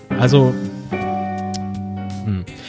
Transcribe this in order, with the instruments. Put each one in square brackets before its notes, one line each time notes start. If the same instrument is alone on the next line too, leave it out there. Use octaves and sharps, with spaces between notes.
[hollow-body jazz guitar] F#2 C3 G3 C4 D4
G2 F#4 D5